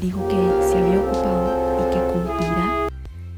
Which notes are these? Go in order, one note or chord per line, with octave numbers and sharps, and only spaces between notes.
D#2 G#2 C#3 A#3 F4 G4
F#3 C4 F4 G#4 A4
E4 G#4